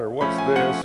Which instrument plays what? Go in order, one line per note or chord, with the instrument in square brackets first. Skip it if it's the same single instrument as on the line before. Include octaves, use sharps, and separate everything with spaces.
[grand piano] F3 A3 C#4 B5
G#5
F3 A3 C#4 F#5